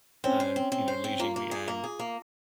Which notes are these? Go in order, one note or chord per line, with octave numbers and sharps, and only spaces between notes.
C4 C#4
C5
C4
C4
C5
C4
A#3 F4
A#3
G#4
A#3
G#4
A#3